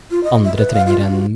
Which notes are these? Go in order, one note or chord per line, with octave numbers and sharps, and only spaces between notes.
F4
D#5
E5
B4
F5
F4
D4
F#4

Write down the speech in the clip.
Andre trenger en